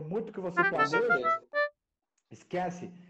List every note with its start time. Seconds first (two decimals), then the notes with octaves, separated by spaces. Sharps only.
0.57 F4
0.63 G4
0.79 A4
0.93 A#4
1.10 F5
1.24 E5
1.55 D5